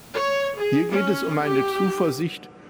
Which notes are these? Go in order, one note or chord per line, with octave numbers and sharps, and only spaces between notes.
C#5
G#4
C#4
G4